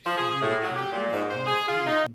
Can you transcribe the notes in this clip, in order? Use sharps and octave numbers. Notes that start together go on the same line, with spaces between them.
F3
G#4
A2
F#3
G4
A#2
G#2
C5
G#4
F4
D#4